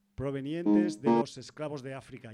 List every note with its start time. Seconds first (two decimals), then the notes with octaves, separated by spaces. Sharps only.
0.65 G#2
1.06 A#2